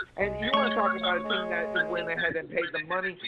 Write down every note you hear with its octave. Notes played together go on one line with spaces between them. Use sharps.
C2 G#3
A3 C#5 C#6
G#3